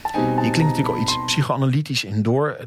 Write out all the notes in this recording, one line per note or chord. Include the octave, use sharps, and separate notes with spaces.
A5
B2 G3 C4 D#4 G#5
A5
A#5
B5
C6